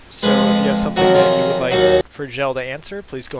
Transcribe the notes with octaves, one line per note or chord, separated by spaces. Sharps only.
F2 F3 G#3 G#4 B4
F2 D#3 F#3 F#4 A#4
F4 G#4
D#2 D#3 F#3 D#4 F#4